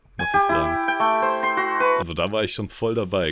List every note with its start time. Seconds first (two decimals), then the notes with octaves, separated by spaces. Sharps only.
0.19 G#5
0.34 G4
0.49 E4
0.88 G5
1.00 A3
1.22 C5
1.43 C6
1.57 F#4
1.80 B4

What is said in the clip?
muss ich sagen. Also da war ich schon voll dabei.